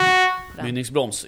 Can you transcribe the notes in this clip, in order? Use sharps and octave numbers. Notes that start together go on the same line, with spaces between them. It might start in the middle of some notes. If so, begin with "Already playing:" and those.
Already playing: F#4